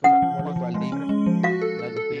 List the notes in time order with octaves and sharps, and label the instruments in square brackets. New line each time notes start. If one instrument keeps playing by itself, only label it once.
[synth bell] C#4 [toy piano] F#5
[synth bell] F3
F3
F3
G#3
C#4
G#3
F3
[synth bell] F#4 [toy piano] F5
[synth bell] A4
A4
A4